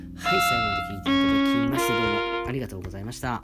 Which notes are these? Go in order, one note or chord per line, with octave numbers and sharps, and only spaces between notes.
F5 E6
C#4
F4 A#4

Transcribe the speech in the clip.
はい最後まで聞いていただきましてどうもありがとうございました。